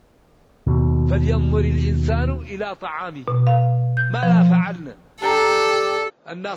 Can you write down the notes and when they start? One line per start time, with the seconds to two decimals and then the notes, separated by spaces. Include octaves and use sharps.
0.67 D#2 B2
3.28 B2
3.47 F5
3.97 G6
4.23 F3
5.22 D4 G4 A4 G5 A#5